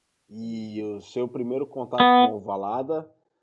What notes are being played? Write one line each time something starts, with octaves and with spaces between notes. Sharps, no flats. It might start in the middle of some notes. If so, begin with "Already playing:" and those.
B3